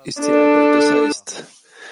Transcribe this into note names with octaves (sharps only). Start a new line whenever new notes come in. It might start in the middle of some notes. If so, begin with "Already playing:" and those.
D4 A4